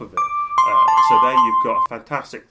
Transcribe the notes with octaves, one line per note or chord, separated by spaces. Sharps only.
D6
C6
A5
C6
C6